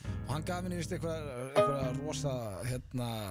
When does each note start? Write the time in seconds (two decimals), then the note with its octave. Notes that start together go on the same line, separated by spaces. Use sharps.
0.05 B1 G#2
1.56 B3 G#4 D#5
1.80 D1 D3 C4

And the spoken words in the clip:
og hann gaf henni vist eitthvað, eitthvað rosa hérna,